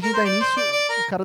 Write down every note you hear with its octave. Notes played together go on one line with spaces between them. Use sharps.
A#4
C5
D5
C5
D5
D5
A#4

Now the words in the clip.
gente dar início, o cara